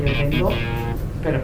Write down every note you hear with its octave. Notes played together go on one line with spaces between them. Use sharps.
B2
A#2
B2
A#2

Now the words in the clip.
yo tengo, pero